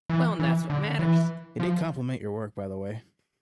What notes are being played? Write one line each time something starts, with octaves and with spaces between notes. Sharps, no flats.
E3
E3
D3
E3
F3